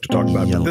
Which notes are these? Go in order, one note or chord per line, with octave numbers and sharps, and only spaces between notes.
A#2 G#3 C4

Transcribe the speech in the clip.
to talk about. Yelling, but